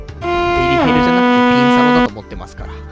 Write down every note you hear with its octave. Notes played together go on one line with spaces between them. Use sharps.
F4
B3